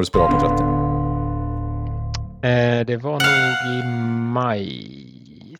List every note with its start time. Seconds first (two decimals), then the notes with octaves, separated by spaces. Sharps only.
0.14 D1 F5 C6
0.29 D3 B3
3.20 F5 F#5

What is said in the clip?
det du spelade 1830? eh, det var nog i maj